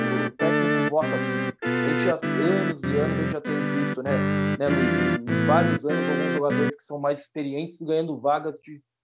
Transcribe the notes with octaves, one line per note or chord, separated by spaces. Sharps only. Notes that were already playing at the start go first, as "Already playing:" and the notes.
Already playing: B2 A3 D4 G4
D3 A3 D4 A4
B2 G3 C4 G4
B2 B3 F4 A4
D3 G3 B3 E4
F2 C3 G3
D3 G3 B3
G2 D3 G3
F2 E3 G3 D4 F4
A2 E3 B3
F3 C4 G4
B2 G3 B3